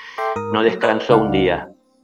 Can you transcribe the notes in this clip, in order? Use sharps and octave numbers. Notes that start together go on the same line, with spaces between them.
A4 E5 G5 C6 D6
G#2 A#4 D#6
F#3 A#6
B4 C#5 D#5 F#6
C#2 D#4 D5 F5 F#5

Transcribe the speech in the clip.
no descansó un día,